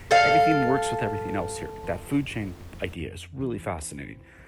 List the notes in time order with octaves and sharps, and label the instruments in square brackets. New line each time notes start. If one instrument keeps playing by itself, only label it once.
[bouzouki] A4 F5